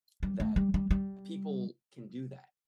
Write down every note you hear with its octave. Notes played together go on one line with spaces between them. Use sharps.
G3
A3
G3
G3
G3